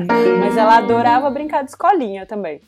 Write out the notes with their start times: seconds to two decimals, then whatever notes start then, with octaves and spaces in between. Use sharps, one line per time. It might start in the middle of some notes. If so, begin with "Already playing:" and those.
Already playing: F3
0.09 A#3 D4 A#4
0.25 F#3
0.42 B3
0.58 D4
0.74 B3
0.90 A#2
1.06 D4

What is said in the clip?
mas ela adorava brincar de escolinha também.